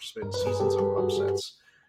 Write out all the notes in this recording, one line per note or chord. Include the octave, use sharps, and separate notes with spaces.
G2 A#4
B4
G2 G#4 A#4
G3 G4 A4
G3
G2 F#4 G#4
G3